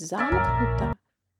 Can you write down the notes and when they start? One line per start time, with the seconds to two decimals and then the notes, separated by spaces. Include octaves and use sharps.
0.18 C#4 D5 E5
0.32 C#2 G2 F#3 A#4
0.47 A#1
0.78 D2 A#3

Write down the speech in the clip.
замкнута?